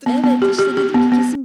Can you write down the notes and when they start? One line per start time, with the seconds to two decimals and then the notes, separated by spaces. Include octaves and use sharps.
0.06 B3
0.24 B3
0.42 G4
0.59 G4
0.77 G4
0.94 B3
1.12 B3